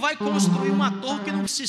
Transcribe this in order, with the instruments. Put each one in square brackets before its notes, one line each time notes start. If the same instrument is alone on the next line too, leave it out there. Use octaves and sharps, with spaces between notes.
[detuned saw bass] G#3
G3
F3
G3
G#3
G3